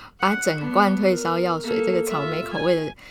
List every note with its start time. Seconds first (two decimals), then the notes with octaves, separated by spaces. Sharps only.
0.20 F#5
0.58 B3 D4
1.08 A#4
1.63 A#3 A4
2.08 F4 E5
2.51 G#5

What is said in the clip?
把整罐退烧药水这个草莓口味的